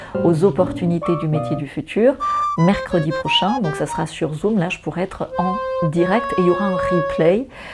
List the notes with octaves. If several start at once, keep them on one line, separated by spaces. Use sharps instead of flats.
F#2 A2 G3 F#4 C5 F6
C#3
G2 A#2 C#4 D4
D5 C#6 D6 E6
B2 D5 F5 D#6
D6
B5
C5
C#5
C5
A#5
G#5
G4
A#5
C5
C#5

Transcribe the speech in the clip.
aux opportunités du métier du futur, mercredi prochain. Donc ça sera sur Zoom. Là, je pourrai être en direct et il y aura un replay